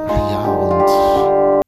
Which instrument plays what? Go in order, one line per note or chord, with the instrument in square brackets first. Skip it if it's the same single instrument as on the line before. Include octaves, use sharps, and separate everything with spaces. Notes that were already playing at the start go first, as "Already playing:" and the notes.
Already playing: [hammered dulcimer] D#4
G#3 F4
D3 G4
F4
G3 G4
D3 G4